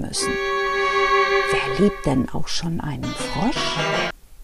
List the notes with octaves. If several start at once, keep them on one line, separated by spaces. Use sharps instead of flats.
G4 C#5
D4
B3
A#3 E4 F#4
D#3 E3 G3
A2 E3 F3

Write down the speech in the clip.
müssen. Wer liebt denn auch schon einen Frosch?